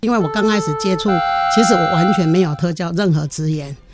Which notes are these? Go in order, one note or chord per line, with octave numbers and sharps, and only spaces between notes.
A4
F5 G5 E6 F#6